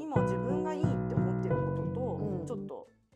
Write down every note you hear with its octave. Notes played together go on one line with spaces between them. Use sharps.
B1 B4
F#3
B1
B1
F#1 B4
F#1
D3
G3